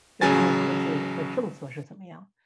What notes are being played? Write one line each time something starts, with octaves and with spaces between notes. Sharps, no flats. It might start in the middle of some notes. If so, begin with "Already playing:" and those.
A1 C#3 F#3 G#5 A6